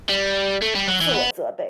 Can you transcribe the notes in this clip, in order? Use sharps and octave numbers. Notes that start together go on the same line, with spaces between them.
G3
A3
G3
F#3
E3
B3